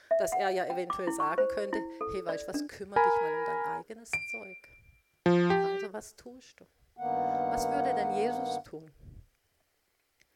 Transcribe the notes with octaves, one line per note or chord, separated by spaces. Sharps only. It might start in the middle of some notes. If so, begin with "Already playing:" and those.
E5
F#5
G5
D6
E4
C#6
C5
E4
A4
D5
D4
A#4 G#5 A#5 B5
D7
F3
G4
G2 D#3 A#3 B3 F#5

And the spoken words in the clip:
dass er ja eventuell sagen könnte, hey, weißt du was, kümmere dich mal um dein eigenes Zeug. Also was tust du? Was würde denn Jesus tun?